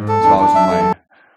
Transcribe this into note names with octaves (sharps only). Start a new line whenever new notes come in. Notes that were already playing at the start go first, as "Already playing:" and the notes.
Already playing: G#2
A4
E2 D4
D4
F#2 E5
A4